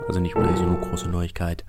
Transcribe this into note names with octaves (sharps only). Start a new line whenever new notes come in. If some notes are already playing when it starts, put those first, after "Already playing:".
Already playing: A#4
A#2 F#3 A4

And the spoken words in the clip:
Also nicht unbedingt so eine große Neuigkeit.